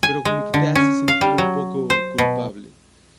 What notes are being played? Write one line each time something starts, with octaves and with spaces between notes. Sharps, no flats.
G#5
G#3
D3
C#4
F5
G3
F#3
C5
B2